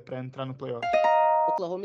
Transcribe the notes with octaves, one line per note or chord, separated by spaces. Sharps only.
F5
D#5
A#5